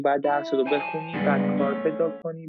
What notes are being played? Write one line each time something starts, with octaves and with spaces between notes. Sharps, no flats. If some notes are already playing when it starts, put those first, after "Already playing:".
E4
C5 G#5 A5
G2 C#3 G#3 B3 D4
A3 C#4